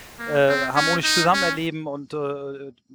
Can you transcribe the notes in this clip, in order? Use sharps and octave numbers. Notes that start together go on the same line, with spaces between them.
A#3
C4
C#4
D#4
C#4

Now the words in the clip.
äh, harmonisch zusammen erleben und äh,